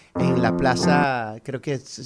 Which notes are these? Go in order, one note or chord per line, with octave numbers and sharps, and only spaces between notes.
F2 F3
F2 C3 F3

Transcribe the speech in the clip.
en la plaza, creo que,